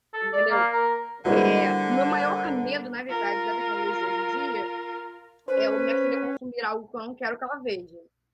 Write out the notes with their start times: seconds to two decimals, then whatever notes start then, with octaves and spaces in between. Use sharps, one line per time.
0.14 A4
0.33 D5
0.50 A#3
0.72 A#4
1.25 D3 G3 A#3 E4 F#4 B4 C5
3.08 F4 A#4
5.48 C#4 B4 C5